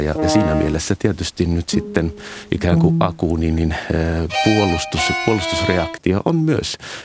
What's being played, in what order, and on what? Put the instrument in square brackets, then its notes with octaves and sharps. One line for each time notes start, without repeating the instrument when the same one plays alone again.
[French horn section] D#3
[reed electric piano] G#3
E3
[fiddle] D#5 G5
F4 F#5
E4